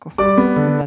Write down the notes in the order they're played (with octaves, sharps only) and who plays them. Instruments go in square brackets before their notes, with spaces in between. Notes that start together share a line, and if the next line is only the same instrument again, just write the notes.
[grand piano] G3 D5 D6
B3
D3